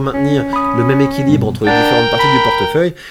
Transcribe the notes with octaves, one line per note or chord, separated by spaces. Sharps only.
C#4
B5 D#6
G2 B2
D4 A#4 F#5 G5 A6
A#5 B5